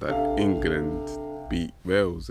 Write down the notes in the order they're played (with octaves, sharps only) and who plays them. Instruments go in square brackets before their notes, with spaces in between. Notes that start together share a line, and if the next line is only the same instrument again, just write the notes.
[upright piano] C3 F5 [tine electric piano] D4 A4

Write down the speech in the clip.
that England beat Wales,